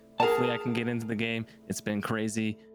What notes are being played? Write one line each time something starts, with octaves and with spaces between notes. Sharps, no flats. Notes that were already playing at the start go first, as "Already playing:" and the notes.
G#4 A#4 F#5 A5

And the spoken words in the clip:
Hopefully, I can get into the game. It's been crazy.